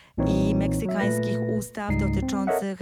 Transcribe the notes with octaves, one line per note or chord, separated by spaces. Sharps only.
B1 A#2 E3 C4 D#4 C#5
F#3 E5
A#2 A3 B4 A#6
C#2 G#2 G3 D#4 C7
C4
A4 A#4 C#5 D#5 E5 F#5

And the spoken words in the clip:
i meksykańskich ustaw dotyczących